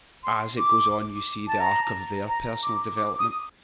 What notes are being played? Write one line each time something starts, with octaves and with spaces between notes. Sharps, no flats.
C6
D6
A5
A#5
A#5
D6
D6
D#6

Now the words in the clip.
as it goes on you see the arc of their personal development